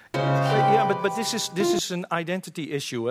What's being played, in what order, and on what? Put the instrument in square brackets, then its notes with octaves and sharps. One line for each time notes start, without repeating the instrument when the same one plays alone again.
[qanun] C#3 G#3 C5 [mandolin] C#4
[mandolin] G4 B4 D6 [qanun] C6
[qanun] F4